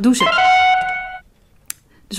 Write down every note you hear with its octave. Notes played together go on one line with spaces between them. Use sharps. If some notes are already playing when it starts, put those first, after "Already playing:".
C6
E5
F6
F#5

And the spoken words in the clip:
douchen. Dus